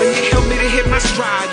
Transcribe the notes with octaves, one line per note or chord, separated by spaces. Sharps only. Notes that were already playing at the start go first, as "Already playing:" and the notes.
Already playing: B4
B4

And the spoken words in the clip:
And you helped me to hit my stride.